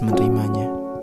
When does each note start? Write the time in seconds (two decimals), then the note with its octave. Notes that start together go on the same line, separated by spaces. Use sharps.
0.09 F#3 C#4 F#4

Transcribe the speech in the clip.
menerimanya.